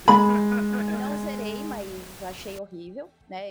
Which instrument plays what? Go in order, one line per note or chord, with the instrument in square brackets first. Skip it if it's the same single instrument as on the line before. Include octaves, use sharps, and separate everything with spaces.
[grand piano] G#3 [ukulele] B5